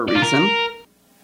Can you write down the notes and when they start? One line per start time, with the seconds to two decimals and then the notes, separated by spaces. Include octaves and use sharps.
0.08 D5
0.15 F4
0.22 A#4